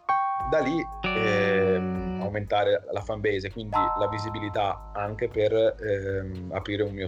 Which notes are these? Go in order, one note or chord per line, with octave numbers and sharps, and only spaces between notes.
G5 C#6
F#3 D5
D#5 F#5 A5 A#5 C6 E6